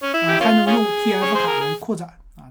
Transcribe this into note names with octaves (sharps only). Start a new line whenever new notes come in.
C#4
E4
G4
A#3 C#4 F4
C#4 F4 G#4
C#5
C5
A#4
G#4